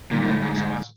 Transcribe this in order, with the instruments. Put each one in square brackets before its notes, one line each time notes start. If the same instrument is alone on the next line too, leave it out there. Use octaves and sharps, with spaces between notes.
[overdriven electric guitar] A#2 [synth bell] D3 G3 A#3 D#4
[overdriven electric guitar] G#2
A2
G#2
G#2